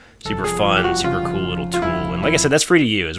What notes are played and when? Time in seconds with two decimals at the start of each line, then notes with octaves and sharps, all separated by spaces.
0.25 F1 A4
0.44 F2 G#4
0.64 F3
0.77 G4
0.84 F2 F#4
1.03 C#3 F4
1.23 F2
1.43 F2
1.62 F3
1.74 F4
1.82 F2 E4
2.02 F1
2.22 F2 E4